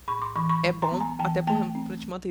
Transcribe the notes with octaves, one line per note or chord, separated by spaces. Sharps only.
A2 B5 C#6
C6 D6
E3 B5 C#6
B5 C#6
G3
A#5 C6
B3
G#5 A#5
E3 G5 A5
A3 G5 A5
C4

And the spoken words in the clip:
É bom até para te manter